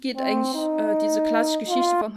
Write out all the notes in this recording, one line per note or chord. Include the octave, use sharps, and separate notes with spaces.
C4
D#4
F4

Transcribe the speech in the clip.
geht eigentlich äh, diese klassische Geschichte vom